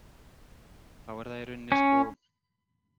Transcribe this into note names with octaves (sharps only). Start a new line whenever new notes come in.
C#4